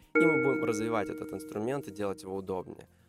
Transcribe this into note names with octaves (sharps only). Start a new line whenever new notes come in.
D#4 A#4 F6 C#7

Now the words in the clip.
и мы будем развивать этот инструмент и делать его удобнее.